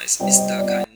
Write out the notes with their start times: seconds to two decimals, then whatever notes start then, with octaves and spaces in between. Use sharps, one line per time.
0.20 C3 G3 C4 D#5 G5
0.39 D#5
0.57 D5
0.68 F#5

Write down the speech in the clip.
ist, ist da kein